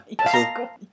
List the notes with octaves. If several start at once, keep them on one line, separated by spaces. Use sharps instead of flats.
A5
F5
A#5